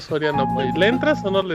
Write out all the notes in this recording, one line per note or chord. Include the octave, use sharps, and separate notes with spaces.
A#5
C2 A#2 F3 A#3 G#5